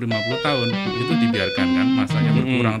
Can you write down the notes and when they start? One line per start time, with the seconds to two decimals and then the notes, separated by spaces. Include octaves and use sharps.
0.12 E5
0.32 A#4
0.47 B4
0.73 G3
0.86 F#4
1.11 A#3
1.34 B4
1.57 C4
2.10 D#3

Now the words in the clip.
50 tahun itu dibiarkan kan masanya berkurang